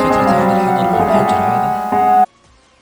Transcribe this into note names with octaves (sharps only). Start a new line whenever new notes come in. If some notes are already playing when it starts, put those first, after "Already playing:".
Already playing: G#3 C4 D4
G#3
G3
F#3 F5
G3
F5
F#5
F3 F5
A3 F#5
G#3
G3 E5
G#3
F#5
G#3 F#5